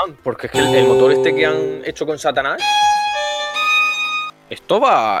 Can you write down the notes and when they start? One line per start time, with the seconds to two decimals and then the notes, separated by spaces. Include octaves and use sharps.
0.54 C3 F#5 A5
2.59 G#5
3.14 D5
3.54 D#6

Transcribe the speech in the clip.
Porque es que el, el motor este que han hecho con Satanás. Esto va.